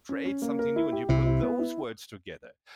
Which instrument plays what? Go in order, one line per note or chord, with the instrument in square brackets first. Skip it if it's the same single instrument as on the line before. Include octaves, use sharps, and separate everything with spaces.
[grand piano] C#4
C#4
A#3
A#4
E4
G4
[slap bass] C2 C3 [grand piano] E4
[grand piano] E4
B3
E4